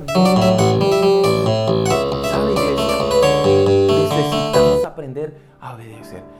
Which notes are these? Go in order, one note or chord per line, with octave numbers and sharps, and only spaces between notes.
E5
F#3
D5
A2
E5
A1 F#5
G3
E5
G3
A1 D5
A2
A1
F#5
C#2 E5
C#2
E5
C#2
C#2 D5
A3
D5
C#2
B4
D3 C#5
G2
G2
A3
D3
A3
D2 B4